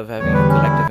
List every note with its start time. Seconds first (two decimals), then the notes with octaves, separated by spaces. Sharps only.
0.20 E2 D3 G3 B3 C#5
0.34 B4
0.49 C#4
0.63 E4